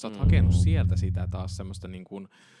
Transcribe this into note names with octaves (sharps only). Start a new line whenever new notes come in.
G#1 F2